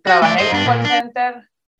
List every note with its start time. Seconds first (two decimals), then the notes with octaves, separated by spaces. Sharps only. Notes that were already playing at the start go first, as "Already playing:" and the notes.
0.07 F#4
0.22 A3 D5
0.38 C5 D#5
0.52 G2 D4
0.66 A#2
0.85 D4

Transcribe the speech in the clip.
trabajé en un call center,